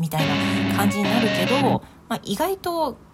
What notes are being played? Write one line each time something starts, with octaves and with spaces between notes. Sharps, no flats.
G#2 G3 C#4 C#5
B2 G3 C#4 D#5
C#5
D#5
C#5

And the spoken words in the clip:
みたいな感じになるけど、まあ、意外と